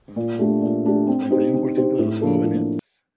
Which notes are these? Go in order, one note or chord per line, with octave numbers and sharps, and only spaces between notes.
A#2
A3 D4 G4
A#2
A3 D4 G4
C4
D#4 G4 C5
C4
D#4 G4 C5
A2
F3 A#3 D4 A4
A2